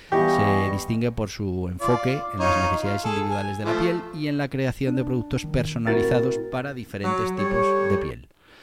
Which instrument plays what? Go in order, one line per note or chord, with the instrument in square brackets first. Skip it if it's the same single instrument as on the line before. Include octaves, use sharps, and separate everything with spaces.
[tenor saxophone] E3 [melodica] G3 D#5 C#6 [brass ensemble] B3 F5 G#5 [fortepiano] G4
[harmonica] F4 D5
D#4 F4 C#5
F4
G#4 A4
G#5
F3 A3
[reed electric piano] D4
D#3
A2 C4 E4 F#4 A#4 A6
[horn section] F#3
G3 A4 C#5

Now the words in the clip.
Se distingue por su enfoque en las necesidades individuales de la piel y en la creación de productos personalizados para diferentes tipos de piel.